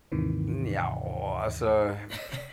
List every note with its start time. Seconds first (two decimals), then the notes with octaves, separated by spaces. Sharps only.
0.12 D#2 G#2 C3 D#3 E3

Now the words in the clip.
Ja, alltså...